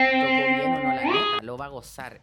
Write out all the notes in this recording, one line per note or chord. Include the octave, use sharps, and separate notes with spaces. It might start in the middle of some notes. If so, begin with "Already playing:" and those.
Already playing: C4
G#4